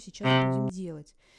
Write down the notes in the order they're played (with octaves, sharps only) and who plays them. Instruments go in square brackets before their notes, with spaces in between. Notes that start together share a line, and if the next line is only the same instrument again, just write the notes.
[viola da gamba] C3